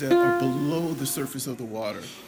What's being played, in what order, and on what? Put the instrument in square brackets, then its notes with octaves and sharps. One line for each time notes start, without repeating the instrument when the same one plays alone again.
[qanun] F4